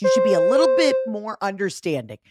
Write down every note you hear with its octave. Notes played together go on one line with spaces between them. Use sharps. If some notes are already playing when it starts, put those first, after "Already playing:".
C5